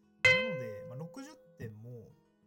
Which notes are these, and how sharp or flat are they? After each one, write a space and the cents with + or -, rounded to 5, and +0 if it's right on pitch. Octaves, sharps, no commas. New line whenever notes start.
C5 -30